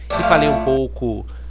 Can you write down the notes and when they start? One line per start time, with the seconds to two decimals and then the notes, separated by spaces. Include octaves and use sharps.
0.10 A2 F3 A3 D5
0.23 F5
0.29 D5
0.49 D5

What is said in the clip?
e falei um pouco